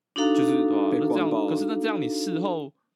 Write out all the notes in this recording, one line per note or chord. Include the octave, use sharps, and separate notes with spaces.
D4 D#4 F#4 A4 F5 A#5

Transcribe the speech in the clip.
就是对啊。被那这样。可是那这样你事后